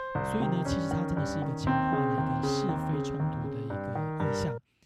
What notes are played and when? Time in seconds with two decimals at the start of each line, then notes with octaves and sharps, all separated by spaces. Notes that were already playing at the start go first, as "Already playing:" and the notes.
Already playing: C5
0.15 C2
0.40 C3 D#3
0.65 G2 C#4
0.91 D#3
1.17 G2
1.42 D#3
1.67 D#2 C4
1.93 C#3
2.18 D#2
2.43 C#3
2.69 D#2
2.93 C#3
3.20 D#2
3.44 C#3
3.70 G2
3.95 D#3
4.20 G2 A#4